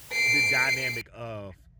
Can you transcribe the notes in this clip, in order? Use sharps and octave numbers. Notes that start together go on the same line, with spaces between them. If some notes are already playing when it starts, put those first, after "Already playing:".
C7 D7